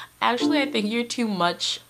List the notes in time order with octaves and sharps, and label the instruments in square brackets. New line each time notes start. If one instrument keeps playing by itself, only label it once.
[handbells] D4 F4 A4